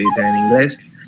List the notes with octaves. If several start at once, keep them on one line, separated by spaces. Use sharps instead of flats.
C6
G#5
D5
G#5